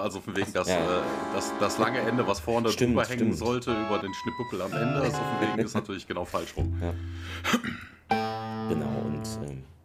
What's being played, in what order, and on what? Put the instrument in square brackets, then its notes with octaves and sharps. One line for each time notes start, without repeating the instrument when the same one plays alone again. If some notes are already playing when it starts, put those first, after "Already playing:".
[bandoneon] G#3 A3 C#4 E4 F4 G4
[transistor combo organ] E4 C#5 G#5
B5
[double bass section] D3 [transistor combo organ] F4 E5
[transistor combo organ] C4 F#4 G#4
[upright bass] F2 E4
[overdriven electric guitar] A2 [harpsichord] A3 [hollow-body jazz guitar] G5